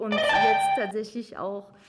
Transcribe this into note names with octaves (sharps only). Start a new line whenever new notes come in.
D5
D#5
D5
A5
G5